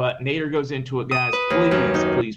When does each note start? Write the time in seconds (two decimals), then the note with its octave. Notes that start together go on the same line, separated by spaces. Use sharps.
1.11 D#6
1.33 B4
1.50 D#2
1.71 F#2
1.94 D#4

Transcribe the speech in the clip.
uh, Nader goes into it, guys. Please, please,